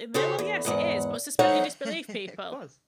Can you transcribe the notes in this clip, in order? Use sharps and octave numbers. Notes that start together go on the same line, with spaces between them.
C#3 F#4 G4 A4 C5 C#5
E2
E2 G#2 F#5
G#3 A3 D#4 C5 C#5 F#5